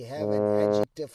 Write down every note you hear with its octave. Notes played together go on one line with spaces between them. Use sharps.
G#2